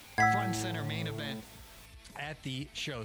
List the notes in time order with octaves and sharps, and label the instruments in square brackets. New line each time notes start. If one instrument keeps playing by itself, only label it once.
[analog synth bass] A2 [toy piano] F#5 E6 [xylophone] G#6 B6